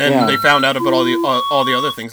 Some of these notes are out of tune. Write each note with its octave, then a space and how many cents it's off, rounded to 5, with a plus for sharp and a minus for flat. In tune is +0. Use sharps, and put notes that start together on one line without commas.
E6 +40
E4 +45
C#6 +10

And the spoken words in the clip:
then Yeah. they found out about all the uh, all the other things